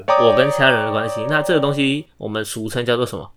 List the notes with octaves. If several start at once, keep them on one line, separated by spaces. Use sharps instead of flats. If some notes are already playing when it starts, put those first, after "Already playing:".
C#5 D5 G5 A#5 D6 D#6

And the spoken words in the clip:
我跟其他人的关系，那这个东西我们俗称叫做什么？